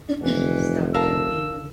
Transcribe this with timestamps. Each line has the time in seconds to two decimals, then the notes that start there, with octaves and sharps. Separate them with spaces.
0.21 F1 E3
0.94 A#4 F5 A5 E6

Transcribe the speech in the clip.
and start and feel and